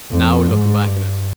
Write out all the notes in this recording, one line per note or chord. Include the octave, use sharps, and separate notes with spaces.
F2
G#2
G2